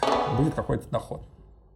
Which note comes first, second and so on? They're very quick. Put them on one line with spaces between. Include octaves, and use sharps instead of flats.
C#4 D3 B3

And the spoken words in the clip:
будет какой-то доход.